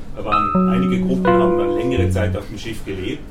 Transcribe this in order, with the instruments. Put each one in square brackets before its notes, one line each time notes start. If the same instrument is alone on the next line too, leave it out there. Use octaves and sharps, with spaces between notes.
[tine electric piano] D#6 E6
[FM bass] F#3
[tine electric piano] F4 B4
[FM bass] F#2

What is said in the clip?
da waren einige Gruppen, haben dann längere Zeit auf dem Schiff gelebt.